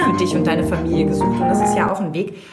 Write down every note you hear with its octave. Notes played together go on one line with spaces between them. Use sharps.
G2 C6
D#3 A#3
D#2
D3 G3 A#3
A#2 A#5
G5
G#3
G#5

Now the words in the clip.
für dich und deine Familie gesucht und das ist ja auch ein Weg.